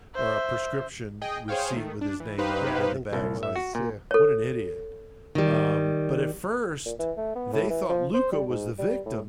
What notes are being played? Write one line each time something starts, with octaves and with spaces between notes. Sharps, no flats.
C5 E5
G#4 D#5 G5
G#4 C5 C#5 F5 G5
D#3 A3
D4
E3
D#4 G4 B4 C5 F5
C2
E5
F#4
A#2
A4 C#5
D#3 G3
A#2
E3
A3
B3
A2
E3
F3
C5
G3
G#2
G3
A2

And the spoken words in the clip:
or a prescription receipt with his name on Yeah, it in the bags. was, like, too. what an idiot! Um, but at first, they thought Luca was the victim.